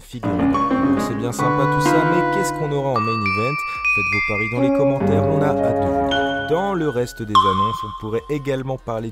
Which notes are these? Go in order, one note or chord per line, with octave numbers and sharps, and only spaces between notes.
A#1
C#2
C#6
C4
C#3
G#3
D3 B4 C#6
D#4 F4
D6
D7
D#7
C7
C#4
G2 C#3
D#5
F#6 G7
C6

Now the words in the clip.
Figueiredo. Bon, c'est bien sympa tout ça, mais qu'est-ce qu'on aura en main event? Faites vos paris dans les commentaires, on a hâte de vous lire. Dans le reste des annonces, on pourrait également parler